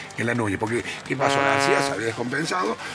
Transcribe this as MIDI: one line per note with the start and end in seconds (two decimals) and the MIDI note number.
1.20 1.92 49